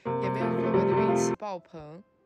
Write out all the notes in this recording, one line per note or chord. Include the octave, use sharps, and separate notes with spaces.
C3 A#3
C3
F3 A3
A#3
F3
A3
C3 G3
C3 G3
A3
F3 F4